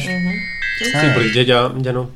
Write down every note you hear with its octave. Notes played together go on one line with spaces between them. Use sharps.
A#6 C#7
C7 C#7
G6 G#6 B6 C7 E7 G7
A#6 C7 F#7 G7
F6 G#6 A#6 E7
B6 C#7 F7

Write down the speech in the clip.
ujú. Sí. Pero ya, ya, ya no.